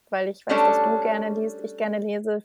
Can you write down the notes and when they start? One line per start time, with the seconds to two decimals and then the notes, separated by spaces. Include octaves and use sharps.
0.49 G3 A3 C#4 D4 A4 C#5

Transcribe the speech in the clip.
weil ich weiß, dass du gerne liest, ich gerne lese,